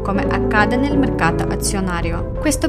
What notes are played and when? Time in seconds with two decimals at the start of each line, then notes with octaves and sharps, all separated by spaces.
0.15 C#4
0.24 G3 B3
0.57 A3 C#4
0.90 D3 F#3
1.23 C#3 E3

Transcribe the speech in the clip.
come accade nel mercato azionario. Questo